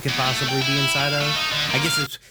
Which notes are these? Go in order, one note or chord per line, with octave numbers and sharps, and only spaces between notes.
E2
A3
G5
E4
E4
F5
A3
D#4
D3
A#3
F5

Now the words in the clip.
could possibly be inside of i guess it's